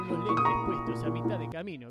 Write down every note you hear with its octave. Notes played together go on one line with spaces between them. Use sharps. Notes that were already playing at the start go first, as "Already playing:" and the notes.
Already playing: A#2 B5 D#6
A#2
A#2 C#6
D#6
A#2 A#5 C#6
A#2
A#2
A#2
A#2